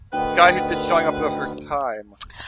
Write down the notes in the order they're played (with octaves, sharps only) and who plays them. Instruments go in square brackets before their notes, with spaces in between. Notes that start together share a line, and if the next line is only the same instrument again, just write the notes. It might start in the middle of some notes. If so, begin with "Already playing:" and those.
[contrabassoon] D2 [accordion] D3 D#3 B3 [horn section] B4 [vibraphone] G5